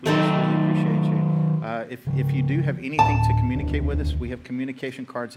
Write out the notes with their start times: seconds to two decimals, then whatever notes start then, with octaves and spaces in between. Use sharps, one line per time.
0.06 D#3 F#3 A3 C4 D#4
2.07 C#3 F3
2.99 D2 A2 A5
3.55 E1 D2 D4